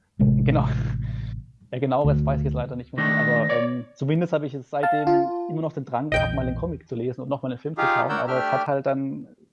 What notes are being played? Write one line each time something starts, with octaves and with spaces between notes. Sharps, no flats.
A1 C3 G#3
D2
D#3 A3 D4 A#6
C#5 D5
F5 A5
F4
A#1 E2 D#5 G5 G6
D#4 F4 G4 G#4 F5
A#4 C#5 D5 F#5 E6 G6
A3 D4 G4 E5 G5 F6